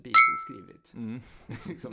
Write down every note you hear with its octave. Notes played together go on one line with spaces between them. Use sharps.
E6 C7 C#7